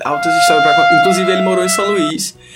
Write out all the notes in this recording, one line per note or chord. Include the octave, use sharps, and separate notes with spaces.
F5
E5
E5